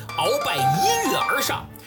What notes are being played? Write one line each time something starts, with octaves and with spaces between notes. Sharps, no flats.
D6
D6
F5
G5
G5
A#5
C6
D6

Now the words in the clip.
鳌拜一跃而上。